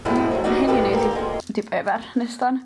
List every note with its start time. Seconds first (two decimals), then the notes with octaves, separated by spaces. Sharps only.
0.05 F#2 A2 C3 F3 G#3 E4
0.31 G#2 D#3 F#3
0.44 F#3 G3 B3 D4 D#4 F#4
0.67 F2 A2 D3 G4 A4 B4
0.93 A#3 G4
1.15 G#3 F4